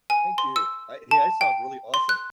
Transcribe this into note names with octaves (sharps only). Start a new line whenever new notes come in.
G#5
C6
E6
A5
G5
C6
F#6